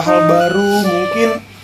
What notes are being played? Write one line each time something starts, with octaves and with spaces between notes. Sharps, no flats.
D#4
F#6
D5